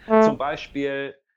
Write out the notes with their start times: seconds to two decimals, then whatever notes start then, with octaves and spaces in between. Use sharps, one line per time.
0.10 A3